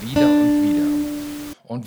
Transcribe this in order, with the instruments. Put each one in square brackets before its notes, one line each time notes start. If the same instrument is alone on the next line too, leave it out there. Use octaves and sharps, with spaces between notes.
[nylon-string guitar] D4